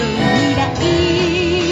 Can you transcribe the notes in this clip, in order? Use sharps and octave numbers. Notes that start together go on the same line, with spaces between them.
A#1 C#3 E3 F#5 G5 A#6
C3 D#3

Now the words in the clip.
未来生